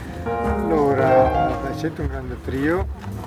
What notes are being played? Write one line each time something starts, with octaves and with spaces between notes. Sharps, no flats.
F3
A#2 A#4
G#3
A#2
F3
D#3 A#4
C5
C#4 G#5
G5
D#3 F5